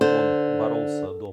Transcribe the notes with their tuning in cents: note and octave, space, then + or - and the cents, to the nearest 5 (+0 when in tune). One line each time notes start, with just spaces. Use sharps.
D3 +0 C5 -5